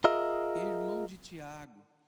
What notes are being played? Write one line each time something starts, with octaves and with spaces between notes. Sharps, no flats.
F4 G#4 A#4 D#5 E5